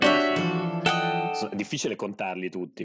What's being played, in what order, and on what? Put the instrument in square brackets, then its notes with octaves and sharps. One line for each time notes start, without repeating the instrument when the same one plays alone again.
[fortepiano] D4 [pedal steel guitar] F#4 [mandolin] G4 C#5 E5
[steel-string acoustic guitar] E3 F3 [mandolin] A4
[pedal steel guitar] A4 G5 F#6 [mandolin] D#5 F#5